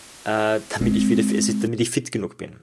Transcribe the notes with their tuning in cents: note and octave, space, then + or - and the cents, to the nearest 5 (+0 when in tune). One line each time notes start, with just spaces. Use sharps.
G#3 +15 C4 +0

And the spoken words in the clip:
äh, damit ich wieder, also damit ich fit genug bin.